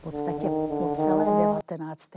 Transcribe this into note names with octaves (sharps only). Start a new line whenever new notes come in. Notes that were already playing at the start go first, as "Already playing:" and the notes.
D3
D#3
D3
D#3
G#3